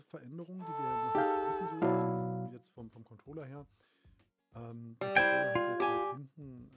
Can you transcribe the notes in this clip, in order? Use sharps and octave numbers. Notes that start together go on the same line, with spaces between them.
A4
D#4 G4 G#4 F5 G6
B2 F#3 E4 D5 F5
G3
E4 C5 G5 G#6
F4
G4 G#5